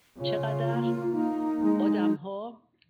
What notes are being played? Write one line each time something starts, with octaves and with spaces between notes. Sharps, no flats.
C#3 F4
A#3
A#3 D#4
G#3